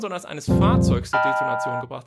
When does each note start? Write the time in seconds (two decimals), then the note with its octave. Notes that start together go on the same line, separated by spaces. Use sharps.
0.48 C2 F2 A#2 F3 G3
1.13 D#5 G5 A5 B5 F6